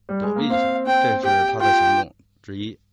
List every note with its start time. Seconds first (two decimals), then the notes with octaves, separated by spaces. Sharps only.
0.09 G3
0.23 G#3
0.36 A#3
0.50 C4 F5
0.87 C4 G5
1.23 G4 G5
1.60 F4 G5